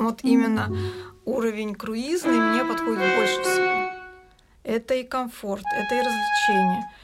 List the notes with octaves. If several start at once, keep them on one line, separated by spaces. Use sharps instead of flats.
C4
A3
G2
F#4
E4
F#4 C5
F#4
G#5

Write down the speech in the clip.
вот именно уровень круизный мне подходит больше всего. Это и комфорт, это и развлечение,